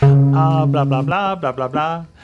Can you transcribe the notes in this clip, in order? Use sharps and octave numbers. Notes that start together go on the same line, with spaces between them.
C#3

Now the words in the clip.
Uh, blah, blah, blah, blah, blah, blah.